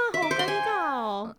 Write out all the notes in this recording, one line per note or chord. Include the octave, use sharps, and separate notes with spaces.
E5
D6
C5
C6
G#5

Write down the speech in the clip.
好尴尬哦。